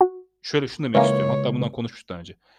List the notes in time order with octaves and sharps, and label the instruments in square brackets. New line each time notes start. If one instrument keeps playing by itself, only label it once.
[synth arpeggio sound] F#4
[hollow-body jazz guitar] C#2 [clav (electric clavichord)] E3 A#3 [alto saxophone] C#5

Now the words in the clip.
şöyle şunu demek istiyorum. Hatta bundan konuşmuştuk daha önce.